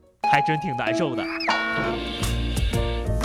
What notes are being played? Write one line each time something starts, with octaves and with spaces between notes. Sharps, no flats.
G#5
E4
F4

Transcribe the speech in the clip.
还真挺难受的。